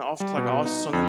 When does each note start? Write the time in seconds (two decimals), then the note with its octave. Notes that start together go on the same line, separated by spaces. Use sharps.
0.20 G3
0.37 B2
0.65 D#4
0.93 F2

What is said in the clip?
Auftrag aus, sondern